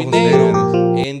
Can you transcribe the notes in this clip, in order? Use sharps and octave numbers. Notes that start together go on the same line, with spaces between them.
F3 A#4
A#2 G4
A#2 G4
F3 F4